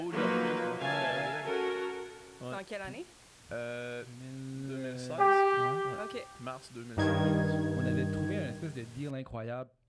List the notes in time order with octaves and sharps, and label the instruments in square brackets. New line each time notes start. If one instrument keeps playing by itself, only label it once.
[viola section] F3 F#3 A#3 D#4 F#4 B4
A#4 E5 F5 G#5 A5
C#4 F#4 A4 A#4
[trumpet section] G4
[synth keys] G2 D#3 G#6